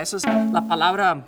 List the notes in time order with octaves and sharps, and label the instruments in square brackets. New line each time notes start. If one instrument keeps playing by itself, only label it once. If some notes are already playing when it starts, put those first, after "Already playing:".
[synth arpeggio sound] A3 C#4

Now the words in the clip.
esa es la palabra